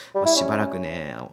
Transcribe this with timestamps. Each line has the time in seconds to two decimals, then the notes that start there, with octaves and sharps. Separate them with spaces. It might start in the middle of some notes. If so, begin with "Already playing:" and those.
0.15 G3
0.26 E4
0.36 C#4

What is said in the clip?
まあ、しばらくね、